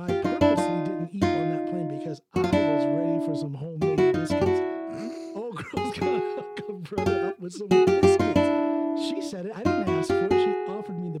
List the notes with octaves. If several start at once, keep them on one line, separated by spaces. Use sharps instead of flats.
F4 G4
D#4 F4
D4 E4
D#4 F4
D#4 F4
F#4
F4
D4 E4
F4 G4
E4 F#4
D#4 F4
D4 E4
G4
E4 F#4
G#4
F#4 G#4
G#4
F4 G4
F#4 G#4
F4 G4
F4 G4
D#4 F4
D4 E4
D#4 F4
E4 F#4
F4 G4
F#4 G#4